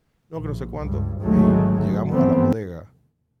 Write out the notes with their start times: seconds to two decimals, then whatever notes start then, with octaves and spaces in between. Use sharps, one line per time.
0.36 A#1
0.81 C#2 G2
1.22 G#1 D2 D#3 F#3 G#3 A3
2.10 G2 E3 F3 A3 B3 C4